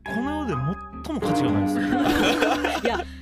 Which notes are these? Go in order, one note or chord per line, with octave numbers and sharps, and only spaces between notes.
G3 C#4 G#5
D#6
D#3 F#3 G#3 A#3 D4 G4 G#4 F5
G2
B3 C#4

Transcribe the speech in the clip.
この世で最も価値がないですよ。いや